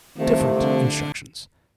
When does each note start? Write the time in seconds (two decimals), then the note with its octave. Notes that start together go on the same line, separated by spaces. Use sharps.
0.17 C2 C3 D#3 F3 A3
0.59 D3